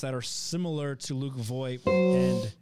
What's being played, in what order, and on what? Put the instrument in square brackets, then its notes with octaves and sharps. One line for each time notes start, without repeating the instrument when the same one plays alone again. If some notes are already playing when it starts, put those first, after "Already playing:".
[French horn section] F#3 [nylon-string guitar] C5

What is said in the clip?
that are similar to Luke Voit and